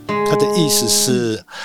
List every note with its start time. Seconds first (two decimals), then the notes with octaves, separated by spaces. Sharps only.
0.09 G#3